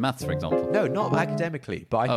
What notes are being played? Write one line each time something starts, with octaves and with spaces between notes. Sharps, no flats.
F2 D3 C5
C4 F4 G#4 C5 D5
C3 F3 F4 G#5 C6
D3 G#3 E5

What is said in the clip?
maths, for example. no not academically but i Oh.